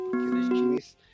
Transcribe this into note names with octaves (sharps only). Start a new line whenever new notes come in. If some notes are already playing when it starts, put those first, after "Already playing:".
Already playing: F#4
B3
B3
F#4